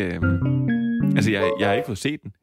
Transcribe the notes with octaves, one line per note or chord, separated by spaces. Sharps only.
F#2 E3 C4 F6
C3 D4
A#3 G#6
D3 G3 C#4
A4 C#5 C6
B4 D5 F5